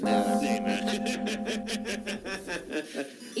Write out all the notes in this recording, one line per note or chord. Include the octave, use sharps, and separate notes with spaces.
G#3 A3 B3 C5 F5 G5